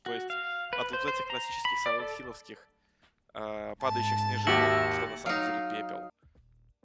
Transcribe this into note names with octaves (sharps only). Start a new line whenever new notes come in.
F#4
F5
B4
C5
C5
A#5
B5
D5
A4
G#2 A5
D#2 F#4 G4 E5 A#6 C#7 F#7
F#3 D#4 F5